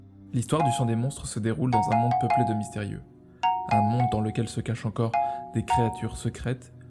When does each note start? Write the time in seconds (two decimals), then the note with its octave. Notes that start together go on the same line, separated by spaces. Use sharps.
0.60 F5 G#5
1.73 F#5 A#5
1.92 F5 G#5
2.11 F#5
2.30 F5 G#5
3.43 F#5 A#5
3.71 F5 G#5
4.00 F#5
5.14 F5 G#5
5.70 F#5 A#5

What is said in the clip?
L'histoire du Chant des Monstres se déroule dans un monde peuplé de mystérieux, un monde dans lequel se cachent encore des créatures secrètes,